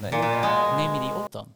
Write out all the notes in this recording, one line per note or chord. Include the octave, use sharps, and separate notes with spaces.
A#2
A#2
B2
G#3